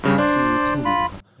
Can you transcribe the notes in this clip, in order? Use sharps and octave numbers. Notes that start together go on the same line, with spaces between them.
G2 C#3 G3
D4 C5 D5
F4 B5